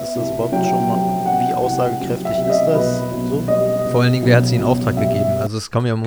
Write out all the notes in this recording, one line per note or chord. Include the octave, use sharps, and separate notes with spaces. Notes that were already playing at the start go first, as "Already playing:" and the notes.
Already playing: B3 E5
C2
F#3 G5
C3
B3 F#5
C2 F#5
F#3
E5
C3
D#5
B1 B4
B1
G3 D#5
B2
B1
B1
G3 E5